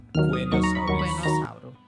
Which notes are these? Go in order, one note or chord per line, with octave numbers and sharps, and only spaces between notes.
D#2 D#3 F#3 F6
D#6
D#2 D#3 F#3 C#6
A#5
B5
D#2 D#3 F#3 C#6
B5
B5
D#3 F#3 A#5